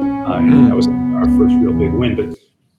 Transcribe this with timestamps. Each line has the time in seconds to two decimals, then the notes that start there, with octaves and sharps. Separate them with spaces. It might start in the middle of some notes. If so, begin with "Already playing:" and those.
Already playing: C#4
0.30 E2 C#3 B3
0.76 F#2 C#3 B3
1.22 C#2 C#3
1.68 E2 C#3